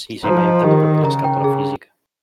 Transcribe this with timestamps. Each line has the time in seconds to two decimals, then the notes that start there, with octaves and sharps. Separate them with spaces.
0.24 F3 A#5
0.44 D#5
0.64 D#3 G4
0.84 A#4
1.04 C#3 A#5
1.24 G5
1.44 G#4